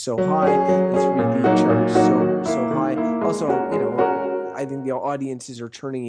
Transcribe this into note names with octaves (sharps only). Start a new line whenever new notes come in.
F#3
C#4 G#4
F#3
C#4 G#4
A#2
F#3 A#3 D#4 F#4
A#2
F#3 A#3 D#4 F#4
D#3
A#3 E4
D#3
A#3 E4
G#3
C#4 F#4 A#4
G#3
C#4 F#4 A#4